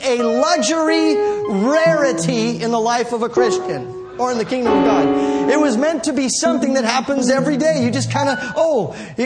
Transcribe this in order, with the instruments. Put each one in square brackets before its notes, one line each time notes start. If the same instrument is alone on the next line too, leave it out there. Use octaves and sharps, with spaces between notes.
[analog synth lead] D#5
G#4
C6
E3
[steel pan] F#4
[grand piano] C#4 D4 F#4 G#4 A4
[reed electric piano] B3
A#3
B3
E3
A#2
A5
F#6